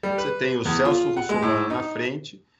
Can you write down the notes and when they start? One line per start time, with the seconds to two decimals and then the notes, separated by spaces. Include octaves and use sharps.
0.03 G3
0.18 B4
0.65 E2
0.85 F4
1.17 F#5
1.29 G#3
1.42 A2
1.70 D#4